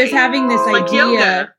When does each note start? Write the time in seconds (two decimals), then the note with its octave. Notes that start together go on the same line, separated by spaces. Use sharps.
0.12 E4
0.24 B4
0.36 C5
0.48 G#4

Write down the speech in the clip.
just having this It's like idea yoga.